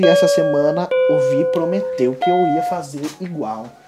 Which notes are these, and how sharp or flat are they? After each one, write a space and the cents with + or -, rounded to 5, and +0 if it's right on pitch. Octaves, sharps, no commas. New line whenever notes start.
C#5 +45
C5 -35
F5 +35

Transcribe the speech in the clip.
E essa semana o Vi prometeu que eu ia fazer igual.